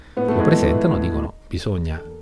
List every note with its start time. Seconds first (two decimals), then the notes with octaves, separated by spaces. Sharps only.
0.17 A2 B3
0.28 A3
0.40 E3 G#3
0.52 A3
0.65 E3
0.91 A2